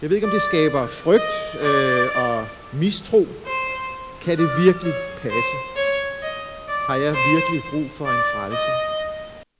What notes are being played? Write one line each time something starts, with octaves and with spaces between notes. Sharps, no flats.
D5
D#5
D5
C5
D5
C#5
C5
C#5
D#5
D5
C5
D5
D#5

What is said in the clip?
Jeg ved ikke, om det skaber frygt øh, og mistro. Kan det virkelig passe? Har jeg virkelig brug for en frelser?